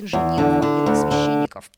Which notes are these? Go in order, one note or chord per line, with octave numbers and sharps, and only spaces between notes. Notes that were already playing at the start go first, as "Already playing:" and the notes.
E2
D3
D3
D2
D3